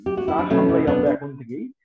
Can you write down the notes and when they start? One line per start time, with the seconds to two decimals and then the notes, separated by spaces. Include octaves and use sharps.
0.06 G4
0.17 F#4
0.28 E4
0.39 D4
0.50 B2 A3 C#4
0.69 B2
0.87 B2 B3 D4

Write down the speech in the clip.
না সামলাই আমরা এখন থেকেই